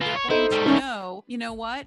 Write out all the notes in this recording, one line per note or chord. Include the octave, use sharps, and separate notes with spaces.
F4 B4
C#5
D#4 E4 A4 C5
G3 A3
D#3 C#4 D#4 E4